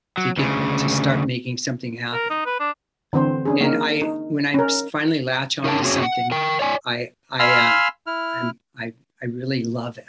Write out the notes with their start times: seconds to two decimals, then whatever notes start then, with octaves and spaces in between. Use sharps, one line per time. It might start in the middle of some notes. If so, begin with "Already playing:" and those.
0.18 F#3
0.37 D2 C#3
2.13 A#4
2.30 D#4
2.46 B4
2.60 D4
3.13 D3 E3 C4 C5
3.45 C#4 D4 G#4
3.61 A#3 D#4 A#4
4.01 D#4
4.54 C#4 A#4
5.64 D#4 A#4 C#5 G5 A5
5.82 C4 C#4 F#4 G#4 C#5
6.02 F#5
6.31 A#4 G5
6.59 C#5 D5 G#5
7.39 F5 G#5 B5 C6 E6 F6
8.07 E4 F6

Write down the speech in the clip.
to get to start making something happen. And I, when I finally latch on to something, I, I, uh, I'm, I, I really love it.